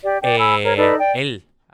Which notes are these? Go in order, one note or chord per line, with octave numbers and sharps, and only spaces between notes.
G4 D5
D5 G5
G#5 B5 E6
A#4 C#5
D#4 A4 B4 D5
D5 G5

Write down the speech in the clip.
eh, él.